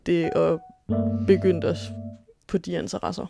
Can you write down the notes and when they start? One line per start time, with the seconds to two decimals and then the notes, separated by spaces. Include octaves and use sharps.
0.24 F#5
0.89 G2 A3 A#3 D5 E5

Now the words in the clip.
det og begyndte os på de interesser.